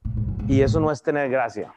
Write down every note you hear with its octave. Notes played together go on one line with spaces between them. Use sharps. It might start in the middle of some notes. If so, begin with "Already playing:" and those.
A2
G#2
F#2
G#2
A2
A2